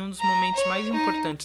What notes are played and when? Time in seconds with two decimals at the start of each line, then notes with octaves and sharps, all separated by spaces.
0.20 A#5
0.54 C#5
0.93 D#4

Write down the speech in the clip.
um dos momentos mais importantes